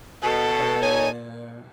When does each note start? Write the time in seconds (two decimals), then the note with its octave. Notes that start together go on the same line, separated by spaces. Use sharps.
0.23 B2 A4
0.81 D#4 C#5 G#5